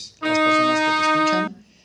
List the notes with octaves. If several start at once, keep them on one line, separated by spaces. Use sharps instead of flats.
D#4